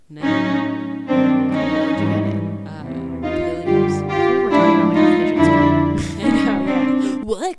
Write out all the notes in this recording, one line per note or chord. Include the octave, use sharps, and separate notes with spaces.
A2 F#3 A3 C#4 D#4
G2 D#3 F#3 C4 D4
C#4 D#4
G#2 E3 G3
E2 C3 E3
D#4 F4
F#2 D3 G3 F4 G4
F4 G4
A2 F3 G#3 D4 E4
D#4 F4
F2 D3 G3 D4 E4
A2 E3 G#3 C#4 D#4
C4 D4